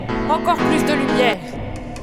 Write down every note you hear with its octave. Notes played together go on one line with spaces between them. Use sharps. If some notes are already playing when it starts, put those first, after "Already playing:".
B2 A3 E4
A2 E3 G#3 B3 F#4
D#3 G#3 D#4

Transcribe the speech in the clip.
Encore plus de lumière.